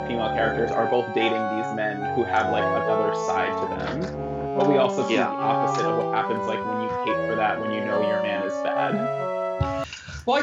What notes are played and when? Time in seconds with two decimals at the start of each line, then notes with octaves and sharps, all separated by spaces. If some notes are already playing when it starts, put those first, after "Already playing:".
Already playing: D2 F#3 G5
0.33 C#3
0.76 F#3
1.17 C#4 F#5
1.60 C#3
2.01 F#2 G5
2.29 F#5
2.44 E3
2.58 C#5
2.86 A3 A4
3.27 F#2
3.70 D2
4.12 C#3
4.55 G3
4.96 C#4
5.38 C#3 G4
5.80 E3
6.23 G3 B4
6.64 B3
7.07 E2 C#5
7.49 B2
7.91 F#3 D5
8.33 C#4
8.75 C#3 E5
9.18 F#3
9.60 C#4